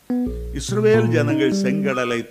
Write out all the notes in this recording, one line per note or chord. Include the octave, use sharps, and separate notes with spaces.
B3
A#1
B2
A#2
D#4
G3
D#6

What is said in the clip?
இஸ்ரவேல் ஜனங்கள் செங்கடலை